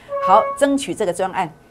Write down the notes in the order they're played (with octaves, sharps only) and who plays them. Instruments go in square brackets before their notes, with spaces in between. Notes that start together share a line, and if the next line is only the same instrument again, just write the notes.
[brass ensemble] C#5